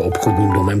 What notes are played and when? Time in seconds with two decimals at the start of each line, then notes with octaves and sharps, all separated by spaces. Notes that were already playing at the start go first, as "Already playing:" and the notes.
Already playing: A4
0.12 F#5
0.20 G5
0.26 C#4 A5
0.50 B5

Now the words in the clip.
obchodním domem